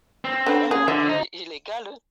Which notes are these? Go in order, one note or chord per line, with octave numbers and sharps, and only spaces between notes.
C4
D3 B4
C#3 A#3 G#4
D3 E5
D#4